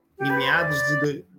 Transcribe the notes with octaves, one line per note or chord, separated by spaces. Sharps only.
G4
B4
C5
D5